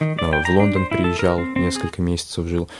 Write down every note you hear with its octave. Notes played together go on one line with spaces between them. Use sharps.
D#3
D5
G5
A#5
D4
C5
E4
A4
A#4
C4
C4
G#4